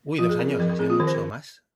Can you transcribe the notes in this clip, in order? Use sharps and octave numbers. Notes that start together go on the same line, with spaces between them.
F3 F4
G#4
C4 A#4
G#4
F3 A#4
A#4
C4 G#4
F4
D#3 A#4
C5
A#4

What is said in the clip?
Uy, dos años, ha sido mucho más.